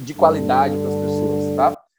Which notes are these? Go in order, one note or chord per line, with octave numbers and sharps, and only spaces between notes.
D2 G2 D3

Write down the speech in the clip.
de qualidade para as pessoas, tá?